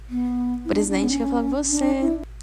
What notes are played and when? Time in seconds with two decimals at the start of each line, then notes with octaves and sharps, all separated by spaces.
0.10 B3
0.65 E4
0.73 D4
0.89 D4
0.96 C#4
1.03 B3
1.11 C#4
1.69 D4
2.01 E4